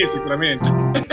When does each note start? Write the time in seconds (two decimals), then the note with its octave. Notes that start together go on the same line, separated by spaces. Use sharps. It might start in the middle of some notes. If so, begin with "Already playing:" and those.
Already playing: G4 A#4
0.60 C2 C3 F3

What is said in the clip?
sicuramente.